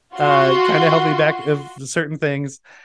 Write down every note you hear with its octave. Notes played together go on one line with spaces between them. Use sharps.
F4 F#4 C6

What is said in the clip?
uh, kind of held me back of certain things,